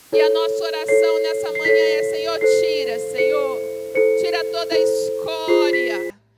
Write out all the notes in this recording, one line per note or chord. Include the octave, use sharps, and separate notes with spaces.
E4 A4 C#5
E4 A4 C#5 C7
C7
E4 A4 C#5 B6
E4 A4 C5 C7
E4 A4 C5 C#7
E4 A4 C5 C#7
E4 A4 C5
F4 G#4 C5 C7
B6